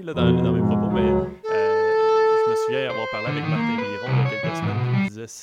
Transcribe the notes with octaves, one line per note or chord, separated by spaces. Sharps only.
F2 B2
G#2
C#2 F#3
A4
C5
D3
D#3
A#3
B4
C2
C#5
E3
G#2
B2
G3